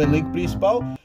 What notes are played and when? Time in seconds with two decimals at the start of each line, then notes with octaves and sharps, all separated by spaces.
0.03 F#1 F2 C3 C4
0.42 A#1 G#2
0.81 C3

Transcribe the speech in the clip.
elenco principal.